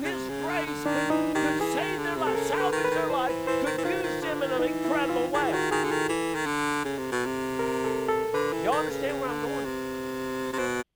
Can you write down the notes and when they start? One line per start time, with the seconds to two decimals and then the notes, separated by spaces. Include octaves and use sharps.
0.05 C#3
0.11 C3
0.29 C#3
0.48 D3
0.67 D3
0.86 D#3 D4
1.10 E3 D#4
1.35 D#3 G4
1.60 E3 G#4
1.80 D#3
1.98 D3
2.16 C3
2.27 A4
2.35 C#3 A#4
2.54 D3
2.60 B4
2.72 D#3
2.85 B4
2.91 D#3
3.10 E3 C5
3.28 E3 B4
3.47 E3 C5
3.66 D#3
3.78 E3
3.85 D#3 F4
4.03 D#3
4.22 D3
4.41 D#3
4.59 E3 D#4
4.85 E4
5.10 F4
5.34 D#3 G#4
5.44 E3
5.53 D#3 F#4
5.71 D#3 G#4
5.84 D3
5.91 D#3 A4
6.09 E3
6.35 D#3
6.46 D3
6.85 C#3
6.98 C3
7.12 B2
7.26 C3
7.59 A#4
7.84 A4
8.08 A4
8.34 D3 B4
8.53 E3
8.72 D#3
8.90 C#3
9.09 C#3
9.28 D3
9.46 C#3
9.65 C3
10.53 C3
10.58 B2 C5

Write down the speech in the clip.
His grace, could, could save their life, salvage their life, could use them in an incredible way. Y'all understand where I'm going here?